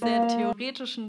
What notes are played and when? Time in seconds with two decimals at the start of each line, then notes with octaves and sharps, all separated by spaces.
0.02 A#3 F5
0.22 F5